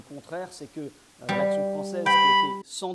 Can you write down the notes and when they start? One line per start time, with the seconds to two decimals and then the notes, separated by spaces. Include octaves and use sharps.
1.29 G3
2.06 G5 B5